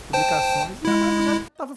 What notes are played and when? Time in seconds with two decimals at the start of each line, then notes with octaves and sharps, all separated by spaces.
0.13 C5 G5 A5
0.85 G#3 E4